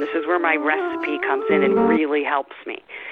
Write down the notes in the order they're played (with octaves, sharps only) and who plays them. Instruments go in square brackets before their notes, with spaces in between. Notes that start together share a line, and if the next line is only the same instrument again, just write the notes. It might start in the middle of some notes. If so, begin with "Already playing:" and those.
Already playing: [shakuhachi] A4
D4
G4
F4
E4
F4
G4
A4
[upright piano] G3
A3
A#3